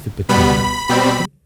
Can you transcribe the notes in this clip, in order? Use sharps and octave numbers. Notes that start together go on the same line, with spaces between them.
B2 G3 B3 B5
B2 G3 C4 B5